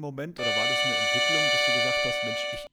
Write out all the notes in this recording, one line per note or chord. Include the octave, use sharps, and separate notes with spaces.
D5 F#5